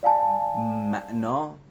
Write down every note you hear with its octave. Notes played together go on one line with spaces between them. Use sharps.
D5 F5 G#5 A5